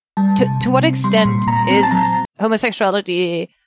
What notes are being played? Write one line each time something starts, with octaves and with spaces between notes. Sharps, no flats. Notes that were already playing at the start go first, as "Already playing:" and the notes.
G3 A5
C3
C3
C4
G3 C6
A#2
A#2 A#5
C4
A5
F#3 A#5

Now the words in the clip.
to to what extent is homosexuality